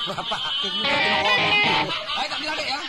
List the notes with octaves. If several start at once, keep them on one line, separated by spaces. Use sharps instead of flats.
C#4 D4
D#4 G4
A4 B4
D#3 G#3
G#4
D#3 A4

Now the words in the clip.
Bapak, iki penting kon. Ayo tak bilang ya.